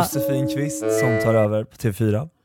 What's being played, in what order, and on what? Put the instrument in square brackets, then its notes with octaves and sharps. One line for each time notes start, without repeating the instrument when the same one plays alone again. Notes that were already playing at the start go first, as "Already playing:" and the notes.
[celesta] D#4 C#5
[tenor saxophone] A2
[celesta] B6